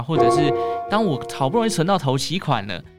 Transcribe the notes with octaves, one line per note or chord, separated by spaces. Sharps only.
F4 A#4 F5 C#6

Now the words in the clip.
或者是当我好不容易存到头期款了？